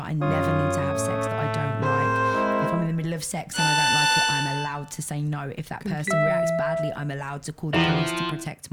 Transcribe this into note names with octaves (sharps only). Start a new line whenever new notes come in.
F#2 G3 C#4 F4 C#5 D#6
A2 A3
C4 G#4 A#4 C5
G#3 E4
A5 F#6
E5 B6
E2 E3 F3 E4 G4 E5
F#6 G6 D#7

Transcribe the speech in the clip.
I never need to have sex that i don't like. If i'm in the middle of sex and i don't like it i'm allowed to say no if that person reacts badly i'm allowed to call the police to protect